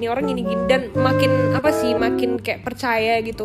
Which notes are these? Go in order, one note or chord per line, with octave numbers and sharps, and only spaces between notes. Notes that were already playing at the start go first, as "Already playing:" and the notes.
F#3 A4
C#5
G#2 D#3 D4 C5
E4 A4 D#5 G#5
C4 F#4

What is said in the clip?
ini orang gini gini. Dan makin apa sih makin kayak percaya gitu.